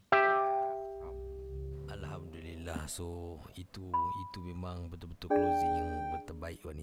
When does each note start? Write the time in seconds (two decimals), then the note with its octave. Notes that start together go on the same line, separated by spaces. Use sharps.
0.12 G4 E5
3.94 B5
5.30 D4 G#4 D5 G5